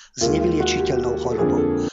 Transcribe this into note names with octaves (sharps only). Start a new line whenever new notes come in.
D#2 D#3 G#3 F4
F4
F#4
G4
A4
F2 D3 F3 A#3 G#4
A4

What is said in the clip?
s nevyliečiteľnou chorobou.